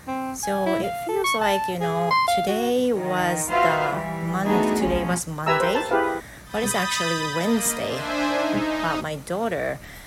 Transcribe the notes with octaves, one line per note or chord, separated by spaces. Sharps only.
C4
G#5
E4
F5
A4
C#6
A5
G#4
C6
F5
F#4
D#3
F4 F#4 B4 C5 E5 F5
E3 G3
A3 B3 D4 D#4 F#4 G#4
B2 F3 F#3 C#4
G4 B4 E5 G#5 A#5 E6
A#4 C5
A5
E4 G4 G#4 B4 F5
B5 D#6 G6 A6
A#3 D#5
D4 C5 E5 G#5
D#4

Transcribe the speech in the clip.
So it feels like you know today was the Mon today was Monday, but it's actually Wednesday. But my daughter